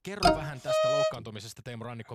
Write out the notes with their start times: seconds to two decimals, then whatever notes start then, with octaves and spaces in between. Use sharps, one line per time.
0.23 D#4 F5 D#6
0.67 D#5